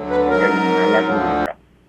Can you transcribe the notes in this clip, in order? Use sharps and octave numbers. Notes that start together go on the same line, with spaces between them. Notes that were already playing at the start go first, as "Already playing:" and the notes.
Already playing: D2 D3 F#3
B4
G#2 F#3 A#4
D2 D3 F3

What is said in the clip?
eliminar la crudita.